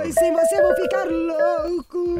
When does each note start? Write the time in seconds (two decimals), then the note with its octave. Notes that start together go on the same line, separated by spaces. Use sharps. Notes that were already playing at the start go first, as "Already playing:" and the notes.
0.17 E5
0.38 E5
0.58 D5
0.70 C5
0.82 B4
0.94 C5
1.39 D5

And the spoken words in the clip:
Pois sem você eu vou ficar louco.